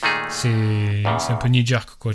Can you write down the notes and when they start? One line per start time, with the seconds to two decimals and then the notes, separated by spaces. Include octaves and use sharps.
0.03 A#2 D#3 A3 D#4 G#4
1.05 E2 A#2 C#3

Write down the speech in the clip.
c'est un peu knee-jerk, quoi.